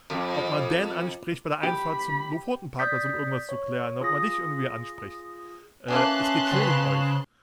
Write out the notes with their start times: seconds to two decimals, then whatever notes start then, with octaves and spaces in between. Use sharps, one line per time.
0.10 F2
1.63 G4 B5
2.79 D5 D#6 G6 A6 B6
3.49 C#5
4.00 F4 G#4 D#6 A#6
5.88 E3 A#3 C#4 G#4 A5 C6 F#6
6.52 C#3 C4 B4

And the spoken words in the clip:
Ob man Dan anspricht bei der Einfahrt zum Lofotenparkplatz, um irgendwas zu klären, ob man dich irgendwie anspricht. Äh, es geht schon um euch.